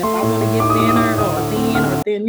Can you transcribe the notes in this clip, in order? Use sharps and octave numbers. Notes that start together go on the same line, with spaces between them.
A3 C6
A2
A2
D#4 D6
D#6
A2 D6
D#6
A2 D6
D2 D#6
D3
C4
D3 F6